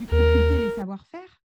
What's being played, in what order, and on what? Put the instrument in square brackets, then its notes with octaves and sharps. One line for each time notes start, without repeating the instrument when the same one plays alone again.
[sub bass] D#2 [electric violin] A#4